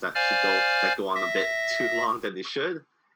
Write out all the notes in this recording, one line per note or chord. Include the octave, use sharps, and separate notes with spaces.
C5 D5 F5 G#5 F6
E5 A#6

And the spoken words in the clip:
that should go that go on a bit too long than they should,